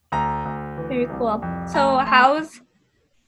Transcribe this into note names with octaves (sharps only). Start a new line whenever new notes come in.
D2 A#5
D2
E3
C2
F2
A3 A#5
A3 C6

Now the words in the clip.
Very cool. So, how's